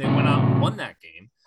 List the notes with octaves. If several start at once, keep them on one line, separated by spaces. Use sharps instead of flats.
A2 C3 E3 F#3 A3 C#4